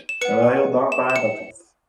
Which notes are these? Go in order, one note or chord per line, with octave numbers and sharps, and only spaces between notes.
E7
B4 F#5 C#7
E7
E7
C#7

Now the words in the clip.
Ik ben wel heel dankbaar dat het